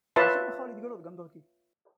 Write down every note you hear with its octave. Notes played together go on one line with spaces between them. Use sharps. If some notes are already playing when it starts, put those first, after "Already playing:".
F4 B4 C#5 E5 A5 C6